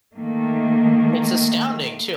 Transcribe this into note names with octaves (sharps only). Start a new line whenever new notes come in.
D#3 A3 A#3